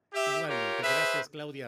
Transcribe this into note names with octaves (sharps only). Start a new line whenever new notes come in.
G4 E5
F4 G4 A#4 C#5
G#4 B4 C5 E5